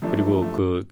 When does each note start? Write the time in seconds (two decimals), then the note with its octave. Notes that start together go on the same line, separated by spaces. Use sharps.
0.02 F#2 F3 A3 D4
0.41 F3 A3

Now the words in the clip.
그리고 그